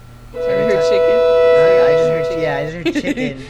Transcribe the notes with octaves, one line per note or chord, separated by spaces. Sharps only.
B4 E5